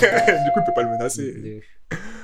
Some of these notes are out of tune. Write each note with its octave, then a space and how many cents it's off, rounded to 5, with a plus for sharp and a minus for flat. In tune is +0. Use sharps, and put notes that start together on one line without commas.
F5 -15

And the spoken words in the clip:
du coup, il peut pas le menacer.